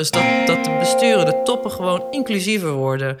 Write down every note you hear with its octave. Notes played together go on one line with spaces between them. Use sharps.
A#3 C4 F4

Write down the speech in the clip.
Is dat, dat de besturen, de toppen gewoon inclusiever worden.